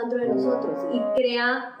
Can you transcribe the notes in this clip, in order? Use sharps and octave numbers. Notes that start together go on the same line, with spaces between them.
C3 G#3
C#3
F3
C#3
G#3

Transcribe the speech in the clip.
dentro de nosotros y crea